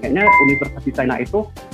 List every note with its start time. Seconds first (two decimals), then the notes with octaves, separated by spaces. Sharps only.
0.21 C7
0.27 B5
0.33 C7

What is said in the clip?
Kayaknya Universitas China itu